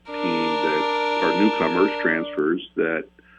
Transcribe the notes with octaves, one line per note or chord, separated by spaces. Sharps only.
D4 A#4